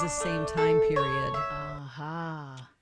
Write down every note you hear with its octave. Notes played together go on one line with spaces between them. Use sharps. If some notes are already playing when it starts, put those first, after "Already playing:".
Already playing: D4
A3
A4
C#5
E5